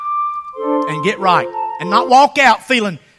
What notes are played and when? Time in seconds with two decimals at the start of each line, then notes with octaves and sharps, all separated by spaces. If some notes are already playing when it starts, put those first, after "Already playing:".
Already playing: D6
0.54 D4 A4 C5 C6
1.17 F4 A4 C5 A#5
1.53 A5
1.66 A#5
1.79 F4 A4 C5 C6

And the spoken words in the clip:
and get right and not walk out feeling